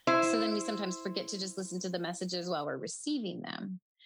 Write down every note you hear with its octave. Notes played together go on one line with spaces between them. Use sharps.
E4 C5